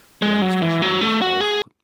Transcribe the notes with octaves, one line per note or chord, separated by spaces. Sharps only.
G#3
F#3
E3
F#3
A3
F#4
G#4